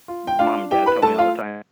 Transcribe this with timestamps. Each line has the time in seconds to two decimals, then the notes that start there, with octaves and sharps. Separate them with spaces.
0.08 F4
0.27 G5
0.39 D4 F4 F5
0.71 E4 G4 G5
0.86 B4 B5
1.02 A3 A4 A5
1.18 F4 F5